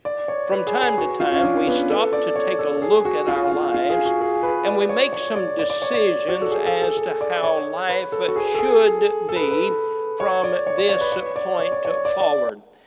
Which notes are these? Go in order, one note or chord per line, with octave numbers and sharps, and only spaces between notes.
D5
C#5
B4
G#4
G#4
F#4
F4
C#4
D4
B3
A4
D5
C#5
A4
A4
G#4
F#4
F4
F4
F4
G#4
F#4
G#4
B4
D5
C#5
C#5
D5
D5
D5
C#5
D5
F#4
A4
G#4
A4
A4
A4
D5
C#5
B4
A4
F#4
G#4
A4
G#4
A4
B4
A4
B4
C#5
D5
C#5
D5
C#5
B4
C#5
D5
C#5
D5
C#5
D5
D5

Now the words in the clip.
From time to time, we stop to take a look at our lives and we make some decisions as to how life should be from this point forward.